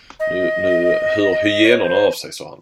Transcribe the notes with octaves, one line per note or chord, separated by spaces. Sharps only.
D#5
C#5
C5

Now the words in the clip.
Nu, nu hör hyenorna av sig sa han.